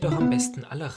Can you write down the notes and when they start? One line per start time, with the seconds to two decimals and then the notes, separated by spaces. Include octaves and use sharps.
0.02 D3
0.11 E4
0.21 B3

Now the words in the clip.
doch am besten alle